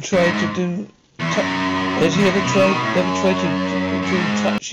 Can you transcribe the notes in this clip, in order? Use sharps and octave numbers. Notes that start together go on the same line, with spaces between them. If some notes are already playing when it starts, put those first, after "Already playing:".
F#2
G#2
G#2
E2
F#2
E2
F#2
F#2
B2
C#3
D#3
B2
A2
F#2
F#2
G#2